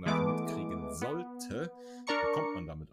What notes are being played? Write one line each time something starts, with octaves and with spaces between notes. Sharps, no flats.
E3 G#3 A3 B3 D6
B3
D4 A#4 D5 A#5 C#6 C#7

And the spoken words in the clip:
nach mitkriegen sollte, bekommt man damit